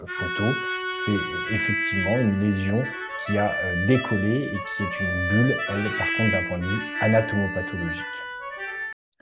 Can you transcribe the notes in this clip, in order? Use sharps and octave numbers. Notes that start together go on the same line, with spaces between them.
F#4
E4
D4
E4
F#4
A4
C#5
D5
E5
D5
D5
E5
D5
C#5
A4
C#5
D5
E5
F#4
G4
F#4
E4
F#4
D4
E4
D4
B4
C#5
D5
G4
A4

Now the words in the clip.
photos, c'est effectivement une lésion qui a euh, décollé et qui est une bulle, elle, par contre, d'un point de vue anatomopathologique.